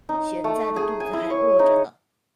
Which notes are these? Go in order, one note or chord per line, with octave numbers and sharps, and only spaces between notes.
D#4
A3
G#4
G#5
E4
C#5
D#4